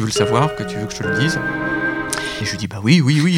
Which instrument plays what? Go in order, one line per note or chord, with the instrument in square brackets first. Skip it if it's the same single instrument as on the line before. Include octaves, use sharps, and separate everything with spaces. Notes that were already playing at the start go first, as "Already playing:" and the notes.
[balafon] G#4 [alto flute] D#5 [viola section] F#5
[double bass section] F#3
[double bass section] C3 D#3 G3 [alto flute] C4 [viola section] D#4 E4 G#4 [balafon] A4